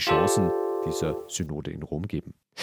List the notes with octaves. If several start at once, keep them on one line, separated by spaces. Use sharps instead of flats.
F4 G4 A4 C5 D5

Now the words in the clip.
Chancen dieser Synode in Rom geben.